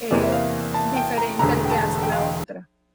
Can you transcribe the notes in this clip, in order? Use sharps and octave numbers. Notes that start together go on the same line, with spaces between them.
E2 C3 E3 A#3 D5
E5
F5
A5
G5
A#5
E1 E2 D3 A3 A#5
G5
A5
G5
F5
G5